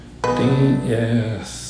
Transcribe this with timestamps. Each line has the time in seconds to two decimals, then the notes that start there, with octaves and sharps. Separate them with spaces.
0.24 B2 D#3 B3 G#4 B4
0.43 F#3 A3 D4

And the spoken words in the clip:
têm é,